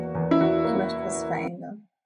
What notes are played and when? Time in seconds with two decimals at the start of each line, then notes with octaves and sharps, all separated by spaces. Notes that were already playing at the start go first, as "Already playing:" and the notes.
Already playing: E2 A#3 F#4
0.15 E2
0.31 E4
0.40 E2 F#4
0.65 A#3